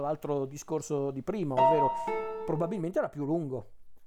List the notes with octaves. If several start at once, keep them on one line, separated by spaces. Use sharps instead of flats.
E5 A#5
A4